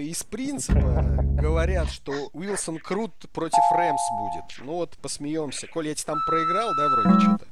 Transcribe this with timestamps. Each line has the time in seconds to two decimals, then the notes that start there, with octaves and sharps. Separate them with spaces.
0.69 G1 C#2
3.53 F5 G#5 A5
6.12 E6
7.05 F#3 G#3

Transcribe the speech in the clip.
и из принципа говорят, что Уилсон крут против Рэмс будет. Ну вот, посмеемся. Коль, я тебе там проиграл, да, вроде что-то?